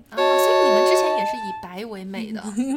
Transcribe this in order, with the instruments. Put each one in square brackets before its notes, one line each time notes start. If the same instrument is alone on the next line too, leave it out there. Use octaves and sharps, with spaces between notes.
[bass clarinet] F#4 [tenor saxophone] C#5 [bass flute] D#5 [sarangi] A5